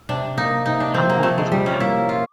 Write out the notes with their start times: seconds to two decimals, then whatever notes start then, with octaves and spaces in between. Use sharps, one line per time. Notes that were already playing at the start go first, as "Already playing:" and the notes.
0.09 C3 D4
0.38 A#3 D#4
0.66 C3 D#4
0.80 D4
0.94 C3 C4
1.09 A#3
1.23 F3 A3
1.38 G#3
1.52 C3 G3
1.66 C#4
1.80 A#3 E4
2.09 A#3 F4